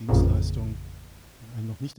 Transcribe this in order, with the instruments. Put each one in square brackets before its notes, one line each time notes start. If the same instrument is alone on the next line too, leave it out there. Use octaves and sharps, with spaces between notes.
[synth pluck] A1 F2 A#2 C#3